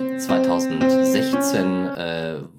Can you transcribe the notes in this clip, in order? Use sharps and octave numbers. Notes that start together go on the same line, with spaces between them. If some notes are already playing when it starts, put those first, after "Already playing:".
Already playing: C4
C4
C4
C#4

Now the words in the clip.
2016 äh,